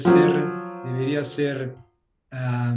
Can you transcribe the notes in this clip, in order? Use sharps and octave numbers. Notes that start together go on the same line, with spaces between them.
F3 F#3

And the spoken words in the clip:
ser, debería ser uh,